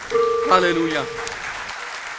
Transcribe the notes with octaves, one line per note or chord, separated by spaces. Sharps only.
A4 A#4 D6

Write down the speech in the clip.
Halleluja.